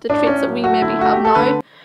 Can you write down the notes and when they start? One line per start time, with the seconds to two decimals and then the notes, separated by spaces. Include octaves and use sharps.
0.09 A2 D4
0.27 A2 C#4
0.46 F#3
0.64 A3 F#4
0.82 D3 E4
0.99 A3 F#4
1.13 A3 G4
1.25 A4
1.35 D3 B4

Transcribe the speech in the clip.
the traits that we maybe have now.